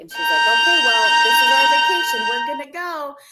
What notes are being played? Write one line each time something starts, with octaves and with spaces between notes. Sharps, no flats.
A#5 G6